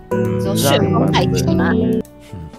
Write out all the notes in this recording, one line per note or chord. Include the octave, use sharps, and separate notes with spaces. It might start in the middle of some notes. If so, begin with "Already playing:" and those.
A2 F#3 B4
A2 E3
G2 D#3 F#3 G4
E2 C3 F#3
F#2 F#3 E4
B3
A3
B2 F#3 A3